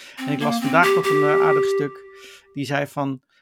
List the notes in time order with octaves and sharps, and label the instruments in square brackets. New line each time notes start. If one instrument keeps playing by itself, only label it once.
[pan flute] C4
A#3
C4
G4
G4